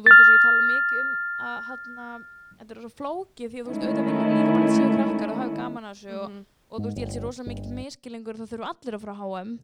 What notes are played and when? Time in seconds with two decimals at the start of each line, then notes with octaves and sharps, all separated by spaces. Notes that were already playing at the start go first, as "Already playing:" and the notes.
0.06 F6 A6
3.68 D#3 G#3 A3 C#4 E4
6.78 G#2
6.96 G1
7.46 G1